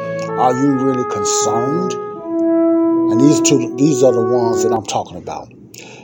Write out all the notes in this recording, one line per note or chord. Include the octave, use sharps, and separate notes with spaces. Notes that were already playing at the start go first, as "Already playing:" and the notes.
Already playing: A2 E3 C#5
A4
G#4
B2
E4
B2
F#4
A2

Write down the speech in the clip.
Are you really concerned? And these two these are the ones that I'm talking about.